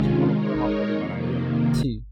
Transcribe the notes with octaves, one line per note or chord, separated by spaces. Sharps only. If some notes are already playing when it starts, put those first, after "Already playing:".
Already playing: C3 D#3 G#3 C#4 F4
G#3 D#4 A#4 C#5
F2 C3 D#3 A#3